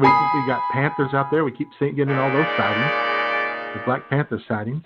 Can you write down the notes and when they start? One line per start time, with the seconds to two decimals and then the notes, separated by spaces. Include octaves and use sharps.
0.04 G#5 B5 D#6 C7
2.08 A#2 C#3 G#3 D#4 D5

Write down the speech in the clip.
We, we got panthers out there. We keep seeing getting all those sightings, the black panther sightings.